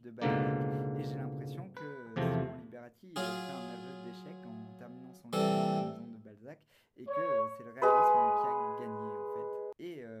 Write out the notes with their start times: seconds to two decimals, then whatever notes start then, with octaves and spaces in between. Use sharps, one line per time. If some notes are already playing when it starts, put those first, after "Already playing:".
0.22 C#2 G#2 B2 D3 A#3
1.77 B4
2.16 E2 C3 F3 A3
3.16 F#3 F4 G#4
5.33 C3 E3 G3 A4
7.09 C#5
7.82 G#3 G#4 B4